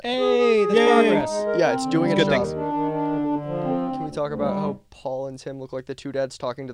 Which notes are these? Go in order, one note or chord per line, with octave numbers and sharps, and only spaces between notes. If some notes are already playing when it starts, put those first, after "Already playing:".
G#4
G#4
G#4
D4
G#3
D#4
G#3
A#4
C4
D3
G3
D#2
D#3
D4
D#3
D4
D3
D3
F3
C4
D2
D2
D2
G3
G#2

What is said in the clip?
Hey, that's Yay. progress. Yeah, it's doing its Good job. things. Can we talk about how Paul and Tim look like the two dads talking to